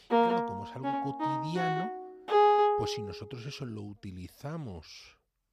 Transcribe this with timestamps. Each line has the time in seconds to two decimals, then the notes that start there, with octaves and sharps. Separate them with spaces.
0.10 A#3
0.84 C#4
1.20 D#4
1.56 F#4
2.28 G#4